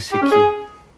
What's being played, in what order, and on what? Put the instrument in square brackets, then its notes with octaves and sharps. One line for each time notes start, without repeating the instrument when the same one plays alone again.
[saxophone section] G4
C#4
G#4